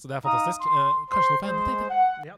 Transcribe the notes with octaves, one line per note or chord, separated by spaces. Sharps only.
D#4 F5 A#5 D#6
C6
C5 C6
G#3 C5
F#5